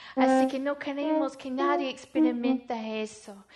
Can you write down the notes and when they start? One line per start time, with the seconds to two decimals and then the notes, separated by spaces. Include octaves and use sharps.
0.17 C4
1.02 D#4
1.59 F4
2.16 D#4
2.44 C4